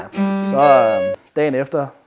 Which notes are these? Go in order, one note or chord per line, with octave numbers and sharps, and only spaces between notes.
G3
C#5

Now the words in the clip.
ja. Så øh, dagen efter,